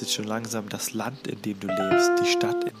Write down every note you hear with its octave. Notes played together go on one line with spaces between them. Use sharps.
E5
F#5
F4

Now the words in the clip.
jetzt schon langsam das Land, in dem du lebst, die Stadt, in